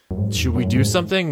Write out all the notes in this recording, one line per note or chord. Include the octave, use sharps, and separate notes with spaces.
F#2
G#2
E2
F#2
A2
G#2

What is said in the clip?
should we do something?